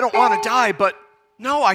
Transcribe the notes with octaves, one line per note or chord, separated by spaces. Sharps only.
G#4 G5 A5 C#6 D#7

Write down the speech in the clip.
don't want to die, but no, I